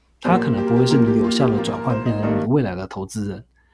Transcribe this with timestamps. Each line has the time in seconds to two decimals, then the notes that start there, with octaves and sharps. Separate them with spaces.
0.24 A#2 G3 A#3 C5
0.58 G4
0.67 A#4
0.76 G4
0.91 A#2 F3 A#3 A#4
1.07 G4
1.24 F4
1.40 G4
1.56 A#2 F3 A#3 F4
1.73 A#4
1.90 C5
2.06 D#5
2.23 G2 D#3 G3 A#3 D#5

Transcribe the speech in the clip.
他可能不会是你有效的转换变成你未来的投资人，